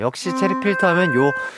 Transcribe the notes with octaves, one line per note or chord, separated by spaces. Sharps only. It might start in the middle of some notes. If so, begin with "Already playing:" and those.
C4
C5